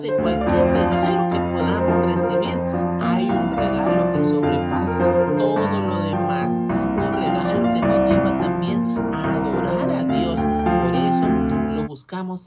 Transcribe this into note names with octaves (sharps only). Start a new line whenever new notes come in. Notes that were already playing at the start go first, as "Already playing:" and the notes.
Already playing: D3
C5
D2
F5
D5
F2
C5
D5
F3
F5
F3 G5
F2 F5
F2 A#4
C5
F3 A#4
F3 C5
A#4
C5
F2 C5
F3 D5
A#2 F5
G5
C2 F5
F5
C2 D5
F3 D5
D3
F2 F5
F2
A#4
F3 C5
C5
A#4
D3
C5
G2 D5
G2
F3 G5
A#2
C2
C2
G5
F3 F5
D5
A#2
F5
C2 D5
C2
F3
A#2
C2 A#4
C2 A#4
F3 A#4
C5
C3 D5
D2 F5
D2 G5
G5
F3 F5
C3 G5
D2
D2